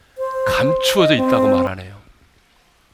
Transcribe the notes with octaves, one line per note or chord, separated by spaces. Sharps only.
C5
D#5
C4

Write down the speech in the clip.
감추어져 있다고 말하네요.